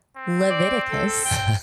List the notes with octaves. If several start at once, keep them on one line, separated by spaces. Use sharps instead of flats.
C4
D5
A4
G5